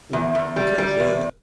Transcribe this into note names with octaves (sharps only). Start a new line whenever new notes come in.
E2
E2
G3
G3
E2